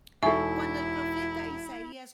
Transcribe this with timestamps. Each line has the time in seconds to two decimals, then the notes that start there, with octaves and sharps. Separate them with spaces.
0.23 E1 D#4 E4 A4 E5 G#5 C#6